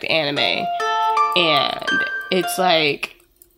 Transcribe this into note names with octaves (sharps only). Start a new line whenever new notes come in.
F5
A4
D6
G6
F5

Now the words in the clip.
the anime, and it's like